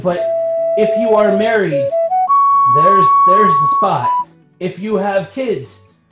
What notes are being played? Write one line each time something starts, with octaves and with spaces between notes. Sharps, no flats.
E5
C#5
E5
F#5
C#6
B5